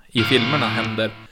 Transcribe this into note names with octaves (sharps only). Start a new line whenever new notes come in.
A2 F5